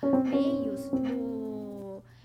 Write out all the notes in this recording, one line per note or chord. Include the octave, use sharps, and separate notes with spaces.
C#4
C4
C#4
C4